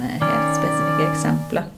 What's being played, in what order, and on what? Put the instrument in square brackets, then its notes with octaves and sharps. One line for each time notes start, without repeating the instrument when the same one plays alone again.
[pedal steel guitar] D#3 C#4 [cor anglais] D5